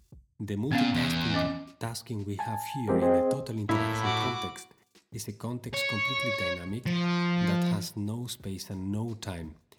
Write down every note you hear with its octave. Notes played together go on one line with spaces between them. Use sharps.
A#2 B3 C#4 F5
E2
C#4 D#5 D6
G#5 A5
F3 G#3 C4 G4 G#4 A#4
C4 G#4 C5 D#5
A2 A#3 E4
F#4 D6
C#5
F3